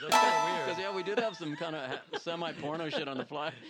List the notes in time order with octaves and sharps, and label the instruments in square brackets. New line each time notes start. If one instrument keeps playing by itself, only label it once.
[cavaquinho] E5 A5 B5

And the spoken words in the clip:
That's kind of weird. Because yeah, we did have some kind of semi porno shit on the fly.